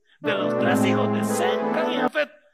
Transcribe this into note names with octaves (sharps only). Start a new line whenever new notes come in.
B2 A3 D4
A2 G#3 C4
A2 G#3 C4
A3 C4 G#4 B4
E3 B3 D4 A4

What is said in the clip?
de los tres hijos de Sen, Can y Jafet,